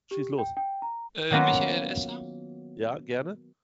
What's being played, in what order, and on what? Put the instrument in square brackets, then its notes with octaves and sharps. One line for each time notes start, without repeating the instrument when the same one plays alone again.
[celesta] G4
G5
G5
A#5
[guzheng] D#3 F#3 A#3 B3 C#4 F4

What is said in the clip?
Schieß los. Äh, Michael Esser. Ja, gerne.